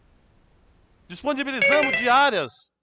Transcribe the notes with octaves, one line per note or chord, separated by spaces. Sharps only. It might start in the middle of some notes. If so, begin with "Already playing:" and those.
C#5
G4
C5
E5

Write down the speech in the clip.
Disponibilizamos diárias